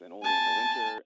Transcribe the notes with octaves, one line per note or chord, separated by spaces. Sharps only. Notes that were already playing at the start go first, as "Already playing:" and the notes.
G#5 A5